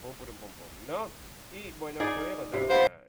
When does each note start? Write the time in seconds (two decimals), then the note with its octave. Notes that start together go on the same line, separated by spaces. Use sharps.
2.00 D#4 G#4 D5
2.53 C3
2.70 A#3 B3 D#4 C5